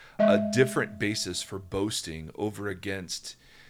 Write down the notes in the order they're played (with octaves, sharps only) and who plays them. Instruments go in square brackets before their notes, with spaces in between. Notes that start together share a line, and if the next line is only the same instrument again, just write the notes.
[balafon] G#3 D#5 E5